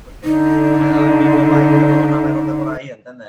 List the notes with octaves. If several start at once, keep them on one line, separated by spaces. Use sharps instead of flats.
D3 D#4